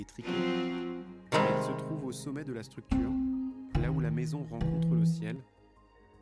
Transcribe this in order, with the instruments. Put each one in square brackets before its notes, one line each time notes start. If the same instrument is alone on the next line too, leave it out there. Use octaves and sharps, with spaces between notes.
[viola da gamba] F3 F#3 C4
[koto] C3 D#3 G3 G#3 C4
[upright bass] C4
D#3
E3